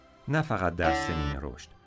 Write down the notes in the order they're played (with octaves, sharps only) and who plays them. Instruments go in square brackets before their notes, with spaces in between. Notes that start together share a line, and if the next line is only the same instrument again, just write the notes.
[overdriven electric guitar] D3 [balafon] E4 C#5 F#5